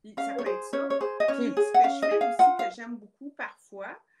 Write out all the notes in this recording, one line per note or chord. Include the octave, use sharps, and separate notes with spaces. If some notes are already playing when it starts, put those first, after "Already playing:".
C#4 F5
C#5
G#4 C5
C#4 C#5
C#5
G#4 C5
D#5
C#4 C#5
G#4
F#5
C#4 F5
D#5
G#4
F5
F4 F#5
F5